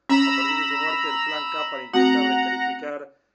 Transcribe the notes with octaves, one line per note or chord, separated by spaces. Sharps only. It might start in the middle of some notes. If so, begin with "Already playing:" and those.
C#4 A#5 B5 E6
A3 C4 F#4 F#5 A#5